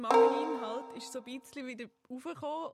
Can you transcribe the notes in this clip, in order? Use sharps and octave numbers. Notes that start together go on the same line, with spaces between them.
C4 A#4